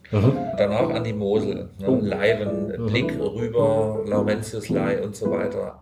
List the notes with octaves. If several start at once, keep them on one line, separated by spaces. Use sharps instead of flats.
F2 C3 G#3 B3 D4 C5
F5
E5
D5
C5
A2 E3 A3 D4 B4
B2 A3 D4
C3 E3 G#3 A4
G#4
E5
A2 F3 G#3 D5
C3 E3 A3 D4 B4
G#4
A4
D3 G#3 D4 G#4
A4
A4
G#2 F3 B3 A4
E2 B2 A3 D4
A2 F3 G#3 B3 B4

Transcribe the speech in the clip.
Mhm. Danach an die Mosel, ne? Uh. Leiven, mhm. Blick rüber, Laurentiuslei und so weiter.